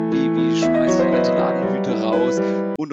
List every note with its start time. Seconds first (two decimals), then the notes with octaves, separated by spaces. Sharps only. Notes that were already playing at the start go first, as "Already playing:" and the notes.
Already playing: E3 A3
0.12 E3
0.37 E3
0.62 B3 E5
0.74 D#5
0.87 F#3 C#5
0.99 C5
1.12 E4 B4
1.37 F#3
1.62 G3
1.88 E4
2.12 E4 B4
2.37 G3